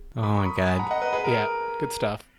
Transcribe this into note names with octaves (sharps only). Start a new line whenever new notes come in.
B5 D#6
A#5 C#6
B5 D#6
B5 D#6
G#5 B5
F#5 A#5
D#5 F#5
B4 D#5
G#4 B4
A#4